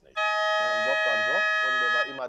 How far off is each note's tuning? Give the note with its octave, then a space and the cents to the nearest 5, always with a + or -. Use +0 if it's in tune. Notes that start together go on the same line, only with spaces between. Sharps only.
D#5 +30 G#5 +25